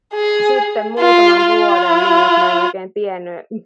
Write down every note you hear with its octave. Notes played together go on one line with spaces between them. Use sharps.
G#4
F4
F4